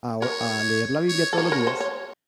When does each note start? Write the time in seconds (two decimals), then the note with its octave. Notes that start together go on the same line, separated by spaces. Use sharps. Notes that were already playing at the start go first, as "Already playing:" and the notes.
0.22 A#4 C#5
1.09 C#5
1.33 A4
1.37 A#4 C#5
1.52 A#4
1.67 C5
1.80 C#5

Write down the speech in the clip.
leer la Biblia todos los días